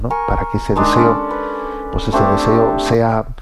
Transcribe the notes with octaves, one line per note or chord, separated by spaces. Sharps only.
A#4 G#5 C#6
D#3 G#3 D4
C#4 A4 D5
B4
A3 C4 D4 G4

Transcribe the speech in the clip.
¿no? Para que ese deseo, pues ese deseo sea